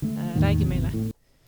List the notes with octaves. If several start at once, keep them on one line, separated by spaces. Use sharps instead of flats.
D3 A3
E2 A2 D#3 A#3
G#1 E2 C3
A2